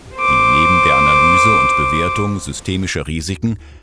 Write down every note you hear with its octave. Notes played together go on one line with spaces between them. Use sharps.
C5 D6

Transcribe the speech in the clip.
die neben der Analyse und Bewertung systemischer Risiken